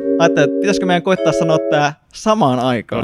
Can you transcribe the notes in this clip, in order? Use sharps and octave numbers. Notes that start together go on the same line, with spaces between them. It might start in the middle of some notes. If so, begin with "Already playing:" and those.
Already playing: C#4 G4 A#4 C#5
E4 G#4 C#5 E5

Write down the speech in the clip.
ajattelin, että pitäisikö meidän koittaa sanoa tämä samaan aikaan.